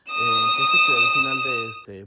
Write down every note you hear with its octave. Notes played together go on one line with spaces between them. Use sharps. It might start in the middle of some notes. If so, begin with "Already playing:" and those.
D#6 E7